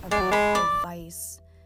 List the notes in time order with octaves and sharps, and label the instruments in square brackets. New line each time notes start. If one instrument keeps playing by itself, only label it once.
[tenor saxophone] G#3 [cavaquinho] D5
[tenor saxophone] F#3
[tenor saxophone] G#3 [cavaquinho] B5
[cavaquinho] D5